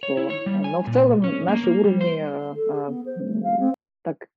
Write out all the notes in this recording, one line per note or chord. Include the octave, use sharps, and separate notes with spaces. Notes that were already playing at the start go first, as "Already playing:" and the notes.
C#5
E4
C#5
G3
G#5
A#2
C#4
A#3
A#3
G3
C5
A4
G#4
B3
C5
A3
F5
C4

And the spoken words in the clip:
слово. Но в целом наши уровни, а, а, так,